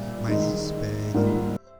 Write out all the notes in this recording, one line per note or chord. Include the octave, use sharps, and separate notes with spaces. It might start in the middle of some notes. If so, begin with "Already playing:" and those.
Already playing: A#2 G3
D#3 G#3 D#4
G#2 G3 A#3 F4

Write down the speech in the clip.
mas espere,